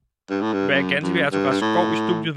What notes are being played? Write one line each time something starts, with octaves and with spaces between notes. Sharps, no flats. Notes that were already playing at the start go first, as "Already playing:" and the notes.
G2
A2
G2
F#2
F#2
G2
G2
A2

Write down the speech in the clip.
Gantimir Ertugras Skov i studiet.